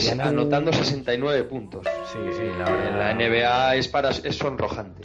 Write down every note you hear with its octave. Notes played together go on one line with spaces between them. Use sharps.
D3
F4 C#5 D5 E5
D#3 F#4 E5
G3 A3
B4